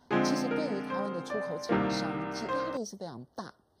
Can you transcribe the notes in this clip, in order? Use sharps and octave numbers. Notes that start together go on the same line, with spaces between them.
D3 F3 G#3 C4 G#4
A#4
C5
D5
C2 C3 D#3 G3 A#3
C5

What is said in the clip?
其实对于台湾的出口厂商，其压力是非常大。